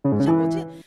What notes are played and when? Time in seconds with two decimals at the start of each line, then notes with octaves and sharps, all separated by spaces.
0.04 C#3
0.12 G#2
0.20 C#3
0.28 E3